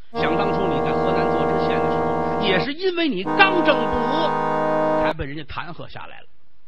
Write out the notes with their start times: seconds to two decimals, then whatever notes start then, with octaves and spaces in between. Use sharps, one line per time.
0.14 E2 D#3 A#3
3.24 D#3 G#3 B3 D#4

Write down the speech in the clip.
想当初你在河南做知县的时候，也是因为你刚正不阿，才被人家弹劾下来了。